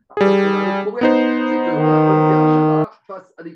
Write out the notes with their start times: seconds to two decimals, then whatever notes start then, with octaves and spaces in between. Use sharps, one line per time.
0.17 G3 G#4
1.01 B3 D#4 C5
1.73 D#3